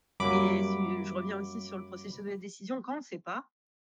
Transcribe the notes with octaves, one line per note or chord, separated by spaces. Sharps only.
F#2 F#3 G3 A#3 B5 D6